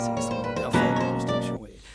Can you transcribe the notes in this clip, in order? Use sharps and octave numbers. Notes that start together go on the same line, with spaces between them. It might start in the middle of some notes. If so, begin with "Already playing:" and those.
Already playing: A#2 G3 A#3
C#5
C5
B4
C5
B2 F#3 A#3 C#4 B4
C#5
C5
D5